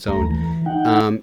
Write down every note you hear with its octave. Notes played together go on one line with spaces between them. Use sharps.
D#2 A3 A#5
E3
D#4 F#5 G5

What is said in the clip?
Zone. Um,